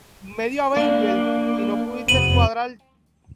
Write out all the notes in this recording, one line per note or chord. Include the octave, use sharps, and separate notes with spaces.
A#3 D4
F1 B3 C4 D#7 F#7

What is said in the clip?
medio Avenger y no pudiste cuadrar,